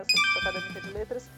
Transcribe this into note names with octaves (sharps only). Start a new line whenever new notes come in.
D#7
D6
G6